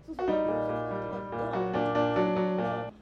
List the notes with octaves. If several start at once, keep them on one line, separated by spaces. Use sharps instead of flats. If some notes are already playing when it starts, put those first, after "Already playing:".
F#4
G3 D#4
A#2
A#2
G3
G3
A#2
F#3 F#4
A#2 D4
A#2 D4
F#3 D4
F#3
A#2